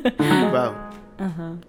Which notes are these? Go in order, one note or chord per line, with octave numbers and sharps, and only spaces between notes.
D3
F#3
G#3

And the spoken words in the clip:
wow. Ajá.